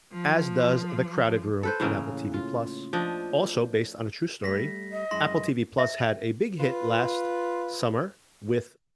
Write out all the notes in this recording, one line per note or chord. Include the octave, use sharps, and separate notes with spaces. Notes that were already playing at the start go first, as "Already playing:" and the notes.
F3
A4 B4 C5
A2 C#3 E3 A#3
F4
F3 D4 D#5
G3 A3 A#6 B6
D#5
F#2 G#3 E4 C6 A#6
E5
F4 B4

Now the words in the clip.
as does The Crowded Room on Apple TV Plus. Also based on a true story, Apple TV Plus had a big hit last summer with